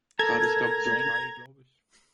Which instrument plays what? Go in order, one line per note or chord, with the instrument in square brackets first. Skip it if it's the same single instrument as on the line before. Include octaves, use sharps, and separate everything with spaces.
[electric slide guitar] A4 A#4 [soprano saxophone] A#5 [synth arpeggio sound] G#6